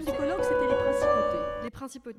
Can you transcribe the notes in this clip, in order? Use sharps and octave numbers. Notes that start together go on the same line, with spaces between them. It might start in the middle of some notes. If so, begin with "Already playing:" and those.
C#5
B4
C#5
D5